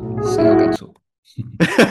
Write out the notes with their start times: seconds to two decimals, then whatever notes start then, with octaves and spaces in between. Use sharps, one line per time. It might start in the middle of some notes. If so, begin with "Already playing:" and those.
Already playing: B1 A2
0.17 G#4
0.25 F#4
0.38 E4
0.51 F#4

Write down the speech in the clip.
深有感触。